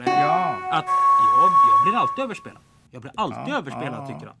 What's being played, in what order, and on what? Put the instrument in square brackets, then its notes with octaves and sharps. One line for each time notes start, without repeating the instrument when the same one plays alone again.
[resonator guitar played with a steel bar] F#4 [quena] F#5
[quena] C#6